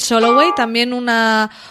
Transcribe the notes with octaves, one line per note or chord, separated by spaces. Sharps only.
A#3 G#4 D6